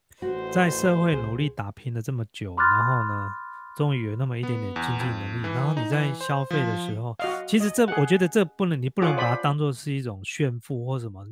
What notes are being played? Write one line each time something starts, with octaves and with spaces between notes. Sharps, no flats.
A1 F#4 C5
C2 G#4
B5 C6 D6 F6 F#6 A6
B3
E2
F2
E3
D#4
E3
C5
F3
F#4 D#5 F5
D#5
G#4 F#5
F4 G#4 C#5 F#5 D6
C5 D5 B5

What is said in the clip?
在社会努力打拼了这么久，然后呢？终于有那么一点点经济能力，然后你在消费的时候，其实这我觉得这不能，你不能把它当做是一种炫富或什么。